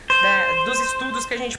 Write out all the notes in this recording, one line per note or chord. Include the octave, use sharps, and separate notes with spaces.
C5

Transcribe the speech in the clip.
né, dos estudos que a gente